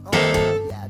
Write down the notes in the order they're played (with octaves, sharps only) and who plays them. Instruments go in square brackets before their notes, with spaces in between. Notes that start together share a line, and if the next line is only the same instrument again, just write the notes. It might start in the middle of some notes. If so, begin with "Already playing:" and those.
[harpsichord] C3 D#3 A#3 D#4 [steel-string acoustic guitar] A4
[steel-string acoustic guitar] A4